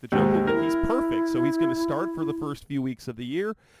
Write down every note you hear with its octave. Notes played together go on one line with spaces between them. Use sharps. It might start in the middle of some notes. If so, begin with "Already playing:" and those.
D#2 G#2
E4 A#4